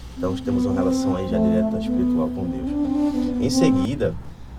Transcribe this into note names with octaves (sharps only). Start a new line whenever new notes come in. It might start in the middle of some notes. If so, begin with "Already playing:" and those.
C4
B3
C4
A3
B3
C4
C4
D4
C4
D4
B3
B3
C4